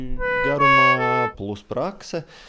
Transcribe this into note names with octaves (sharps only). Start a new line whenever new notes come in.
B4
C#5
A4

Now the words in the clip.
garumā, plus prakse.